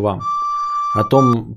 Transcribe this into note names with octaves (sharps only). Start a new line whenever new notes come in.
D6
D6